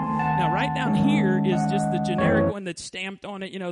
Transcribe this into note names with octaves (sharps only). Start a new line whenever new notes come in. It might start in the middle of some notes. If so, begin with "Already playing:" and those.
Already playing: D#3 A3 C4 G#5 A5 C6
F#5 A5
D#3 G#3 C#4
D#5 F#5
F#2 E3 A3 C4 C#5